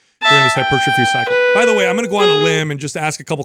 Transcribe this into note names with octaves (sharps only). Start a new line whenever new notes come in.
E5 A5
G5
B4
G#4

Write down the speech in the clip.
during this hypertrophy cycle. By the way, I'm going to go on a limb and just ask a couple